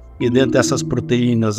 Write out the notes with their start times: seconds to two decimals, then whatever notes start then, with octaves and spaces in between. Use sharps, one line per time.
0.21 B3
0.32 F4
0.43 D#4
0.54 E4
0.66 D#3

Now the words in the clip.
e dentro dessas proteínas